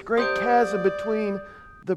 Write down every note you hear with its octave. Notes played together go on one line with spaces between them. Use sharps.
G4 C5 D5 D#6 G6 D7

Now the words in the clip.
great chasm between the